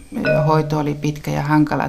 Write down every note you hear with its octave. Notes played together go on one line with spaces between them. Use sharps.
D3 D#5